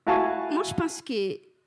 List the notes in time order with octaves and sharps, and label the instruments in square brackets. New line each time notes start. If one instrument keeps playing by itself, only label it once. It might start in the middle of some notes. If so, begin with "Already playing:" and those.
[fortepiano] E4 F#4 F5 G#5 A5 C#6